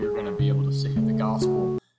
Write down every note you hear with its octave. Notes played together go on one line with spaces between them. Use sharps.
G#4
C#3
A3
F#4